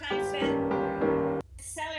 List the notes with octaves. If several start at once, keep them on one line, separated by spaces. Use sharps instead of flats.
G1 G4
G2 D#3 A#3 C#4
G1 G4
G2 D#3 A#3 C#4